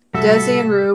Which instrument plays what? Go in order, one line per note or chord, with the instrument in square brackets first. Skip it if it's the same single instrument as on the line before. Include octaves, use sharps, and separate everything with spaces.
[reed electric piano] A2 C3 [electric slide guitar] G3 F#4 [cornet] A4 [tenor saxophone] E5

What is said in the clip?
Dezi and Roo